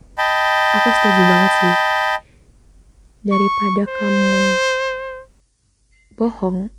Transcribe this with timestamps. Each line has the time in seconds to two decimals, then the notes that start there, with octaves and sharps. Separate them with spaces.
0.18 D#5 G5 A5 B5
3.32 C#6
3.88 C5